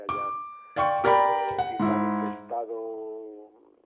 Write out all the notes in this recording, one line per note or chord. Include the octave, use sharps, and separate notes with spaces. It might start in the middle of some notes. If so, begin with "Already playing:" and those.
D6
D5 F5 G5 C6 C#6
G4 A#4 D5 G5 B5
F#5
G#2 E4